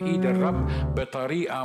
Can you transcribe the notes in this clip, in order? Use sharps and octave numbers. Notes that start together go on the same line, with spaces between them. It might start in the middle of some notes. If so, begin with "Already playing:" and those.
Already playing: F#3
D2 C3